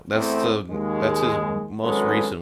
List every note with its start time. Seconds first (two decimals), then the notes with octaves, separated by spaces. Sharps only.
0.14 E2 A3 C4
0.70 D#2 G#3
1.84 G#1 F#3 G#3 C#4 A4 B4